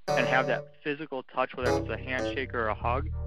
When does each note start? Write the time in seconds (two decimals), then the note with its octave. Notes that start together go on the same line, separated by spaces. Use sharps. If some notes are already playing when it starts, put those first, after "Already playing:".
0.08 D3 F#3
1.66 C#3 E3
2.19 A2